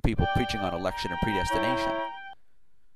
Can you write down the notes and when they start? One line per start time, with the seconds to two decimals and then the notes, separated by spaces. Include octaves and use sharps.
0.18 D5 G5
0.89 G5 A#5
1.51 E4 C#5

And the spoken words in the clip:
people preaching on election and predestination.